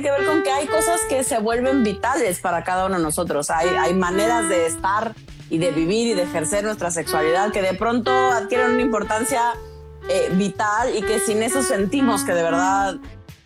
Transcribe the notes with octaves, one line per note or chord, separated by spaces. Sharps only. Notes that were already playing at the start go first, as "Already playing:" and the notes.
G4
A4
G4
F#4
E4
C#4
D4
F#4
G4
A4
A4
G4
G4
F#4
C#4
C#4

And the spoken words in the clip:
que ver con que hay cosas que se vuelven vitales para cada uno de nosotros. Hay, maneras de estar y de vivir y de ejercer nuestra sexualidad que de pronto adquieren una importancia eh, vital y que sin eso sentimos que de verdad